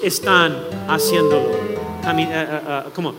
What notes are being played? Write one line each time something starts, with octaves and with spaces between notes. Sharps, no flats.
B4
E4
G3
A4
C5
B3
G#3
E2
F#4
A#4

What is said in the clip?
están haciéndolo. ¿Cómo?